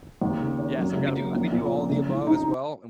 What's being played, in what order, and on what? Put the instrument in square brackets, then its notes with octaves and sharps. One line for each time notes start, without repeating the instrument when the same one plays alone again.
[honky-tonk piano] D#2
C#3
C#4
F#2
C#3
A#3
A#1
A#2
C#4
C#3
E3
D#4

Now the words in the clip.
it. Yeah, so I've got we, a, do, we do all the above as well, and